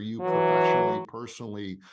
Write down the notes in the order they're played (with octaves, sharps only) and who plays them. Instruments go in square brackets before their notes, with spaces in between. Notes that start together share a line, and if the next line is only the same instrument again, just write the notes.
[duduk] E3 [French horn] F#3